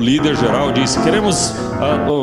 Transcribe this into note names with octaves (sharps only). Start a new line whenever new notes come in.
C#2
C3 D#3
C2
A#2 F#3
C3
F3 A3 C4 E4
E2
C3 F3
A2
F#3 B3
F#2
C#3 F3 A3 C4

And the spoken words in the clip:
líder geral disse: Queremos ah,